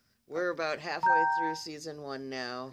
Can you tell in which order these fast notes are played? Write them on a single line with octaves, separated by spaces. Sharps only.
A#5 G6 G5